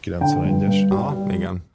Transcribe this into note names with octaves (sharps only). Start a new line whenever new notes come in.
D3 G5
G2
G2
G3
G3